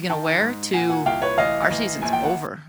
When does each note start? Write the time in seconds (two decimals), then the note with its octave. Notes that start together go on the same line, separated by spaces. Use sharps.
0.09 D#3 G5 A5
0.41 G#2
0.73 A#2 F#5 G#5
0.90 F#5 G#5
1.06 C2 F5 G5
1.22 B4 C#5
1.37 A1 D#5 F5
1.70 A1
2.02 A#1 G#5
2.13 G5
2.23 F#5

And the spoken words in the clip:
going to wear to our season's over.